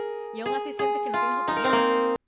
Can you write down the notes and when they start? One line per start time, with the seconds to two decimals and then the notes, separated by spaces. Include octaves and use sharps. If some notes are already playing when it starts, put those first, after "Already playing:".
Already playing: G#4 A#4
0.46 G#4
0.79 G#4
1.14 F4
1.48 D#4
1.56 A#4
1.64 C4
1.72 A#3